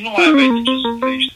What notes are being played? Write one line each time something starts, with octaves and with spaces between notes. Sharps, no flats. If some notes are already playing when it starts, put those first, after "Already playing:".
F4
D#4
C#4
C4
A#3
C4
A#3
C4